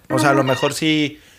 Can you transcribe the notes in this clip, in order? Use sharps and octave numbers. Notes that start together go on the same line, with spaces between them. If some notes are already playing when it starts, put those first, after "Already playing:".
D#4
A#5